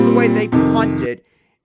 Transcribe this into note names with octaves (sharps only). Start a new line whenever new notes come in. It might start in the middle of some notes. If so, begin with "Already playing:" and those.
Already playing: A#2 G3 C4 F4
F2 C3 D#3